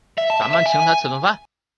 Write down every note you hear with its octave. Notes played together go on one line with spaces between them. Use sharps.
E5
A5
E5
E5
G#5